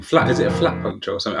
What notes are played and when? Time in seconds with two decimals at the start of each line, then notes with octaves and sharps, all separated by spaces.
0.21 F1 F2 C3 F3
0.49 F2 D3 A#3